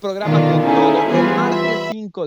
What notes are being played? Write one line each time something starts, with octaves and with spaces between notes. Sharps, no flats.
B2 D3 D#3 D4 F4
C#4 D#4 E4 G#4 A4
E3 G3 B3 F4 G#4 C5
E5 B5